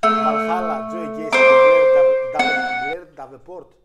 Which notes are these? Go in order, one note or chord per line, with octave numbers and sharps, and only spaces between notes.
A3
C5 D6
F#5